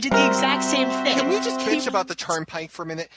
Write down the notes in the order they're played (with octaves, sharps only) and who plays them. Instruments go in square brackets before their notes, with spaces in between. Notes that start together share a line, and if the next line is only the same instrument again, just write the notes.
[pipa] C3 A#4 [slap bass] G3 [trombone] C4 [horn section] F#4 C5 E5